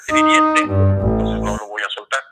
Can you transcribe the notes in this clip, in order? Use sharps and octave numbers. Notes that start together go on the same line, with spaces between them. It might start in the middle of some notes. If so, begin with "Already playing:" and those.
D#4
G2
A1